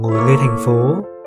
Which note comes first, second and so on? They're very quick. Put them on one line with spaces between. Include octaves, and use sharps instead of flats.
E4 C#5 A4 A#3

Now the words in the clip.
ngồi lê thành phố,